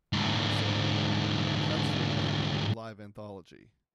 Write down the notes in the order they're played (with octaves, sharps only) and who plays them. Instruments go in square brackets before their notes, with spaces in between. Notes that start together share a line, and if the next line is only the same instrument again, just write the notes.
[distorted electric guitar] D2 G#2